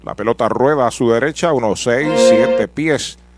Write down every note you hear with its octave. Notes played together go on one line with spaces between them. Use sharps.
A#3 F4 C5